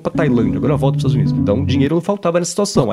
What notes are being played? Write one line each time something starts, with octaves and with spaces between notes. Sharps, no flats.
D3 C#4
B3
D2 C#4
D3
D3
B3
F#2 C#4
D3 B3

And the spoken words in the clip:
pra Tailândia, agora volto pros Estados Unidos. Então, dinheiro não faltava nessa situação.